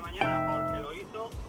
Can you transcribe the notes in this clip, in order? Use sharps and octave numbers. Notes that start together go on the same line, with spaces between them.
F1 D#4 E5 G5 A#5